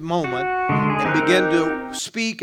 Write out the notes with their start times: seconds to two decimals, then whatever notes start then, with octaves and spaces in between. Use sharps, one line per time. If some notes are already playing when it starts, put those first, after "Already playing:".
0.24 F#4
0.69 D3 G#3
0.90 G#4
1.04 C4 D#4 G4 A#4 F#6